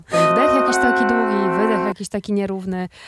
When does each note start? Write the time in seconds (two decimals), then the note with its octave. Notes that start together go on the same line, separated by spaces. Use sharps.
0.12 A3 C4 F#4 D#5
0.40 D#5
0.69 F#5